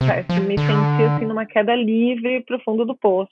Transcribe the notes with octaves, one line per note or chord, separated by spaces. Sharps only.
C3
F3
D3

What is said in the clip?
me senti assim numa queda livre pro fundo do poço.